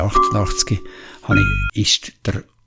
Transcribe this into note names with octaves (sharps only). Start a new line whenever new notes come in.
C#4 F#4 D6
G1 F6 D#7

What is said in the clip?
88 habe ich, ist der,